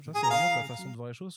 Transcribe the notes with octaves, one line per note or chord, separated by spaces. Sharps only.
G#4
A#5
F5